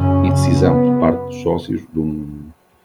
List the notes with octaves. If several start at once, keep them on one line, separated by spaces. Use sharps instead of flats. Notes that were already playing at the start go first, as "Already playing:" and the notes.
Already playing: F#2 C#3 C#4
B3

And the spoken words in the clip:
e decisão por parte dos sócios de, um,